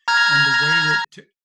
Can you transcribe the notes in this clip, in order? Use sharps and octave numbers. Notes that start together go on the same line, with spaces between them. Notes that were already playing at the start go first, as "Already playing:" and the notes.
A#5 F6 G#6